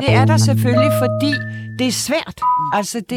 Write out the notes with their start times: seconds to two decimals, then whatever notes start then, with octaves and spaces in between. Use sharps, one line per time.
0.08 A2
0.73 D#5 D#6
1.32 A6
2.42 B5 D#6